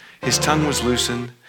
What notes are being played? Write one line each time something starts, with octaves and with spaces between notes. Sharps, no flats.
D#2 D3 F3 C5
B4
G#4
B4
F4
G4